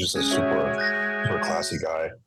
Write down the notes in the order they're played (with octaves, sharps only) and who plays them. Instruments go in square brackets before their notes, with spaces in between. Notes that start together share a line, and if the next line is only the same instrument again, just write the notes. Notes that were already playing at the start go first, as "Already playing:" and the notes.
[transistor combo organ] G#3 [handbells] C#4
[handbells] F#4 C#5 E5
[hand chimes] F#6 G6 A#6